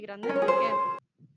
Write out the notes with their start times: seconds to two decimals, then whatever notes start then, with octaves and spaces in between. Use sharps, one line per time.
0.23 A#4
0.29 C#4
0.36 C#5
0.42 G#4
0.48 C5